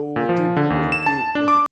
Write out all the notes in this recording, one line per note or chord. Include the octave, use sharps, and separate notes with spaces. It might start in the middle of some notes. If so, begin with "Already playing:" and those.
A#2
F3
D3
D#2
E7
A5
D4
D6